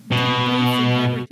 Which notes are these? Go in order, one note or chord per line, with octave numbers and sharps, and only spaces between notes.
B2